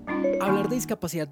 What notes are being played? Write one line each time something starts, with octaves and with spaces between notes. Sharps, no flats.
G3 C#4 D#4 F4
D#3 A#3 D#4 G#5 C#6